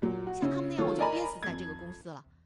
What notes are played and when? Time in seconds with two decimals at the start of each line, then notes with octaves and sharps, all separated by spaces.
0.02 A#2 F#3
0.27 F#4
0.42 C#3 C#4 E4
0.78 D#3 F#3 F4 A4 C#5
0.99 A#4 D5 D#5 G#5 A#5 B5
1.43 F2 G#6